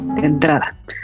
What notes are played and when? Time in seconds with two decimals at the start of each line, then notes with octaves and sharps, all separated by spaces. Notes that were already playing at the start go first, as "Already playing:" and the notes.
Already playing: F2
0.09 F#2 G#5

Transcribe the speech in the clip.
de entrada,